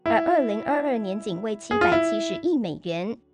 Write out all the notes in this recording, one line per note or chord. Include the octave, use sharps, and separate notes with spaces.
E4
G#4
F4
E4